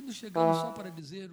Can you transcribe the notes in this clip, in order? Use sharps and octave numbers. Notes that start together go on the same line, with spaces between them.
E3